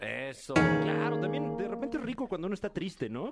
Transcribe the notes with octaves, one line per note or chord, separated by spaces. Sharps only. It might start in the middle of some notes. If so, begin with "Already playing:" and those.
D#3 E3 A#3 B3 C#4 D#4 G#4 D5